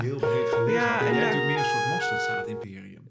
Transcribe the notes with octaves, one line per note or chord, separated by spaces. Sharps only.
A#4 C#5
A#4
B4
G#4
F#4 A#5
G#5
F#5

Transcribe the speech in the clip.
heel breed gelezen ja, had. En, en jij daar... natuurlijk meer een soort mosterdzaad-imperium.